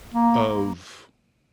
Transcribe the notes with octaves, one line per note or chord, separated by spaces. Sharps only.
A#3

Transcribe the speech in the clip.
of